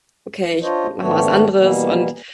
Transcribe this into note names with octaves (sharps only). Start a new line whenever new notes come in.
D4 F4 C5 C#5 D#5
G#2 D#3 A3 B3 D4 C#5
B2 E3 G3 A#3 B3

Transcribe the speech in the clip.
okay, ich mache was anderes und